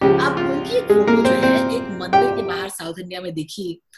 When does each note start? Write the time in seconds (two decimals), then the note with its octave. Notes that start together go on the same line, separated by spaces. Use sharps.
0.01 C#2 C#3 F3 G4
0.37 F4
0.90 G#3 G#4
1.07 A#3 A#4
1.25 C4 C5
1.43 C4 C5
2.13 G4 G5